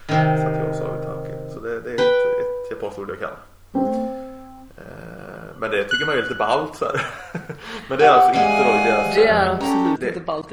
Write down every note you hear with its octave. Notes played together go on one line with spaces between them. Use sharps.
C3 D#3
B4 G5
C4
F#6
G4 C#5 F#5
E3 G3 G#3 F5 F#5 G#5
F2
C#4 G4 A4 A#5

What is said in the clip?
satt jag och sa otaku. Så det, det är ett, ett japanskt ord jag kan. Eh, men det tycker man är lite ballt så här. Men det är alltså inte då i deras Det är eh, absolut det- inte ballt